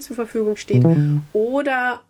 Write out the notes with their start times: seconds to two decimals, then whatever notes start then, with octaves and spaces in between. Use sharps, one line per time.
0.73 B2
0.85 E3
0.96 D3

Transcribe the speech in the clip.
zur Verfügung steht, oder